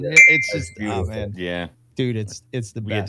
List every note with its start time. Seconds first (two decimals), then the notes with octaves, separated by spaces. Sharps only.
0.17 C7 D7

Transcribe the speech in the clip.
Yeah. It's That's just, ah, beautiful. oh man, yeah. Dude, it's it's the we best.